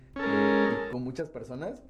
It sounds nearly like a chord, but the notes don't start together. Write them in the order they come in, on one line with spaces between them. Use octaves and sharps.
C#4 A4 A#4 G#3